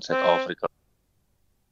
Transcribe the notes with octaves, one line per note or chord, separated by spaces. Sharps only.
C4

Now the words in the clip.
Suid-Afrika.